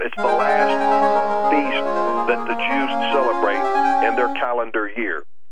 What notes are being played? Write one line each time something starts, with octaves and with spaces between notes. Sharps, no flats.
G#3 F5
G5
G#3 E5
G5
C#4 G#5
A#5
G#3 G5
E5
G#3 C#5
A#4
G#3
A#4
C#4 G#4
A#4
G#3 C5
E5
F4 C#5
C5
A#3 A#4
G#4
A#3 A#4
G#4
A#3 A#4
C5
C#4 C#5
E5
A#3 F5
G#5
F4 A#5
G#5
C#4 F5
G#5
G4 G5
E5
C#4 G#5
G5
C#4
C#4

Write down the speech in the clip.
It's the last feast that the Jews celebrate in their calendar year.